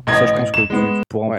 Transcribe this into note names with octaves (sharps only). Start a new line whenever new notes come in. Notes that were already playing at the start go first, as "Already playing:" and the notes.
A1 D#5 G#6
E7
G#3 B3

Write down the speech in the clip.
Ça, je Ouais. pense que tu, tu pourras en Ouais.